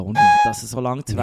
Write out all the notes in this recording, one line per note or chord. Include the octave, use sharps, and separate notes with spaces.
G#5